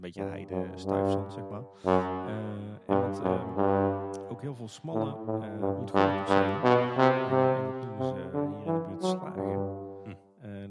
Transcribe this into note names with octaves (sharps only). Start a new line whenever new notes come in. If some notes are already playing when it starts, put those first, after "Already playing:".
G2
F#2
G2
F#2
G2
F#2
G2
A2
A2
G2
G2
G2
B2
C3
C3
C3
D3
E3
F#3
G2